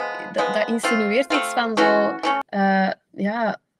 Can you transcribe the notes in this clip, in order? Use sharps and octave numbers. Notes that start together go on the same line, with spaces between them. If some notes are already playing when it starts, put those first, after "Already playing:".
Already playing: F3 G#3 B3
F3 G#3 B3
A3 C4 F4
A3 C4 F4
E3 A3 C#4 F#4
E3 A3 C#4